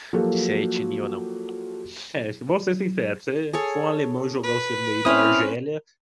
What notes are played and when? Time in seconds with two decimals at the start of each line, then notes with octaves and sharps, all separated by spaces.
0.13 F3 F#3 A#3 F#4 G4 A4
3.53 G#4 A4 C#5
4.43 B4
5.05 C4 C#4 E4 D#6 F6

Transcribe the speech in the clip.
de se é etnia ou não. É, vou ser sincero, você for um alemão jogar você no meio da Argélia,